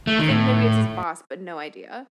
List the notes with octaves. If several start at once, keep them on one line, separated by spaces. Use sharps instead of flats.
A3
D#3
A2